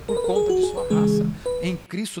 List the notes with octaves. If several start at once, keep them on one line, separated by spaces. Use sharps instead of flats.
A#4
B4
A#4
G#4
F#4
G#4
B4
C#3 E3 G#3 G#4
B4